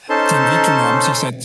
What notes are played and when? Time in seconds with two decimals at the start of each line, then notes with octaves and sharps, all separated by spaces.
0.09 C#4 D#4 A4 C5 A5 C6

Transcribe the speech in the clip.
Die Entwicklungen haben sich seit